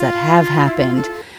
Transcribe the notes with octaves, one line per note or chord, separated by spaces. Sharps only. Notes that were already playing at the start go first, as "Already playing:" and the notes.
Already playing: F4
E4
F4
A4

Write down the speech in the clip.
that have happened,